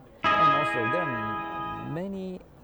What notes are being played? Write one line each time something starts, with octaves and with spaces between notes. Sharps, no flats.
E4 G#4 D#5